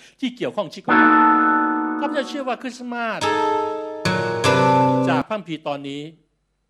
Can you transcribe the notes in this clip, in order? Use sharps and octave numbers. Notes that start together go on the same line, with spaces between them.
A#3 B3 D4 D#4 F#4 A4
D#4 G#4 A4
A#2 F#3
C3 D4 B4